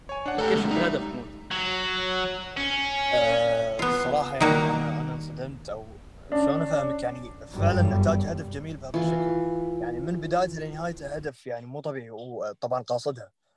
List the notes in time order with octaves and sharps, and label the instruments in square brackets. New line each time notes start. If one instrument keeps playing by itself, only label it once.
[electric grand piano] C#5 G#5
D4 F#5
[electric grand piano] A3 G4 [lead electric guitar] A4 A#5
[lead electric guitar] D3 G#3
[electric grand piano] G3 E5 [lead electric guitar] D#4
[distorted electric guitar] F#3
C#4
[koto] B3 F4
D#3 G3 A#3 F#4
[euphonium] C#4 [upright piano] D4
[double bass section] G1 F#2 G3
[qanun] E3 F4